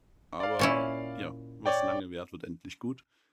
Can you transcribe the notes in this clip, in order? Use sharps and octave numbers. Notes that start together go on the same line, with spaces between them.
D5 F5
A#2 C#4 E4
C#5 D5 G5